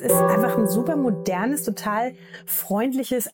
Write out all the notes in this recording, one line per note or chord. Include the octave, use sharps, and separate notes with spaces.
E3 F3 G4 B4 C#5